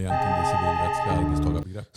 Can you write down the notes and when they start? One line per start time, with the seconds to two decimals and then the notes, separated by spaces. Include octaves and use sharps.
0.10 C3 G#4 D#5 G5 A5
1.10 D2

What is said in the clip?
egentligen det civilrättsliga arbetstagarbegreppet.